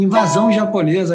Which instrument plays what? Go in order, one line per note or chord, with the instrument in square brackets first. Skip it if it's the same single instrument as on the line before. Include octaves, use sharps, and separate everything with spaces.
[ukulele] E4 E5 G#5 B5